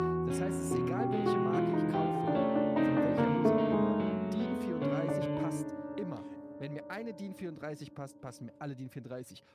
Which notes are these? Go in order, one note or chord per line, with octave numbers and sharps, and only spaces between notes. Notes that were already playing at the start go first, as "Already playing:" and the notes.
Already playing: E2 F#4
C#4
B2 F#4
G4
G#3
F#4
E3 F4
D#4
F4 G4
G4
D4
A3 C#4
D4
C4 D#4
D4
D3 A#3
A3
D#4
G#3
F#3
B3
D3 C#4
D4
D3
D#4